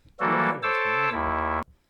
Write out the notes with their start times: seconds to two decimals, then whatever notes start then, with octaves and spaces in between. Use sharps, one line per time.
0.20 E3 F#3 G3 A#3 F#4 A4
0.63 A4 C5 C#5 A5 D6 E6
1.12 D#2 E4